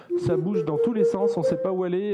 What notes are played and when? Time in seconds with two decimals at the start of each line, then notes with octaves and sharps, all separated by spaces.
0.10 F4
0.27 F4
0.31 F#4
0.54 A4
0.76 A#4
0.98 A#4
1.21 A#4
1.43 C5